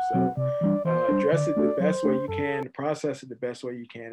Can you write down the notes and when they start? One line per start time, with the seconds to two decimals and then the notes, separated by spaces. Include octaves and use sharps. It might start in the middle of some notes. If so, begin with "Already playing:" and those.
Already playing: F#5
0.14 B2 F#3 C4 F#4
0.37 C3 D5
0.61 E3 G3 D4
0.85 E3 C5
1.08 G3 D4
1.32 D3 D5
1.57 A3 D4 F#4 A4
1.80 F#3 C5
2.04 A3 D4 G4
2.28 F#2 A4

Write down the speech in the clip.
So uh, address it the best way you can, process it the best way you can,